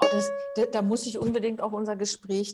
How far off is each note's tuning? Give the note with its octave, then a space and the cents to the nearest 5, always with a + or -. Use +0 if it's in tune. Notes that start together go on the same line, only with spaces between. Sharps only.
C#5 +15